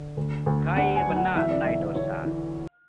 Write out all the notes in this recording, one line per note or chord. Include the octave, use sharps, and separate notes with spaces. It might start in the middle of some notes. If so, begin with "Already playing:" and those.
Already playing: D3
D2
D2
D3 F#5
G#5
F#3
F#5
E3 E5
D5
B1 E5
E5
E3 C#5
E3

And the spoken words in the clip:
kai benak nai dosa.